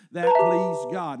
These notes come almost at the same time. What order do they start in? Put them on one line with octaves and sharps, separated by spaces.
B4 A#5 A5 E5 G4